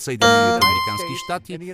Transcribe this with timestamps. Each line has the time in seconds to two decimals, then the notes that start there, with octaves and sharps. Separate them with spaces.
0.22 A#3
0.62 C6